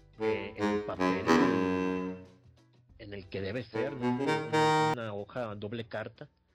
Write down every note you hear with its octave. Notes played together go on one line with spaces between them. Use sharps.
A2
G#2
F#2
E2
F#2
A2
B2
C#3
D#3
D#3